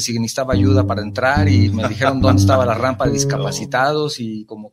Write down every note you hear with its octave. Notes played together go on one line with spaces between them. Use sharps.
G2
G2
G2
C#3